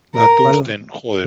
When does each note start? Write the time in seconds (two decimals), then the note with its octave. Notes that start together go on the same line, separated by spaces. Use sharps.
0.16 A#4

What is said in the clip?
La Palm- Tungsten, joder.